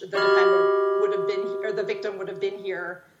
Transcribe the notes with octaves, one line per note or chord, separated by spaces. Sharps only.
F#4 G4 D#5 B5 F6 G#6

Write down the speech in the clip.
the defendant would have been or the victim would have been here